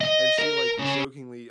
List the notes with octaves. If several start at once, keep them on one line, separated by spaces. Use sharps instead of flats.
D#5
A#4
C#3